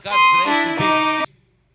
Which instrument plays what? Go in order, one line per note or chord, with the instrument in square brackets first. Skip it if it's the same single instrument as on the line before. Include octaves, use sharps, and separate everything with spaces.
[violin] C6 D#6
D4 E4
D#4 D6